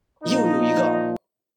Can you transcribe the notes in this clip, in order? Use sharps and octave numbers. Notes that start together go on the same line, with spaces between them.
A#2 F3 D#4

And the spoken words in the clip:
又有一个